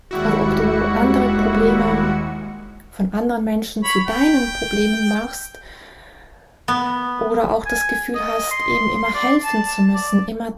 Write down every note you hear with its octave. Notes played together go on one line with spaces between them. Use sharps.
D#2 G3 G#3 E4 F#4 C#7
C#5 B5
G5
B3
G#5
D#5
C6
D5
A5
D5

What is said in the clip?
oder ob du andere Probleme von anderen Menschen zu deinen Problemen machst oder auch das Gefühl hast, eben immer helfen zu müssen, immer